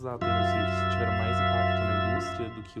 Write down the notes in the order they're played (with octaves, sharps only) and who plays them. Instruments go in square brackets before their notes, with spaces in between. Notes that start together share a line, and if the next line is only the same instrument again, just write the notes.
[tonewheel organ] F#2 F4 E5